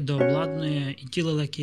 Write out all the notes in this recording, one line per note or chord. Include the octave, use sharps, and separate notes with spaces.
C#4 F#4 C#5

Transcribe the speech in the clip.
дообладнує. І ті лелеки,